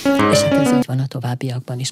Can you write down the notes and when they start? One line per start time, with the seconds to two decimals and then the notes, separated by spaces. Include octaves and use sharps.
0.05 C#4
0.19 G#2
0.33 D5
0.51 C#4
0.66 B3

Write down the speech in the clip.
és hát ez így van a továbbiakban is.